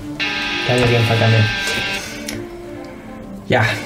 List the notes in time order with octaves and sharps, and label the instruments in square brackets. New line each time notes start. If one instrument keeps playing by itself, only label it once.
[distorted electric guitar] G3 G#4